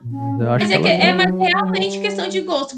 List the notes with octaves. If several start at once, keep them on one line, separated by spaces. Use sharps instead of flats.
C#4
A3
G#3
F3
F#3
F3
F#3
G3
F#3
G3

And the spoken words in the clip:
Mas, eu acho mas, é, que é, mas é realmente questão de gosto.